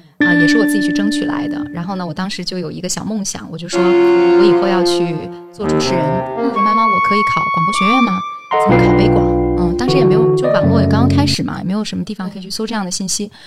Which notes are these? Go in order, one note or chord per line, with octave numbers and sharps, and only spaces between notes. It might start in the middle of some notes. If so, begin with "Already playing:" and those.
D4 A6
F#3 C#4 F4
F3
D#2
C3
A#3
C#6
D6
A4 D#5 F#5 A#5 C6
B1 D4 F4 B4 G5 C7
D3 E3 F#4
D5 D#5
F#2 C#3 A3